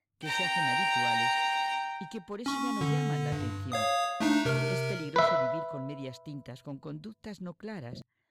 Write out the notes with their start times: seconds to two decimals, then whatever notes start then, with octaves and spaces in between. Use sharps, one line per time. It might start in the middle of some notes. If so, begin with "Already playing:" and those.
0.23 G5 A#5
2.46 C#4 C#6
2.81 D3
3.32 G2
3.72 C#5 F5 D#6
4.20 A3 D4 D#4
4.45 C3 A#4
5.16 B4 E5